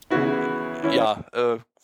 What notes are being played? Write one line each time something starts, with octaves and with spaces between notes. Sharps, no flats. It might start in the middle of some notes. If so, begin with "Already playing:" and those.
C#3 E3 B3 E4 F#4
E3 C#4 E4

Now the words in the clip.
ja, äh,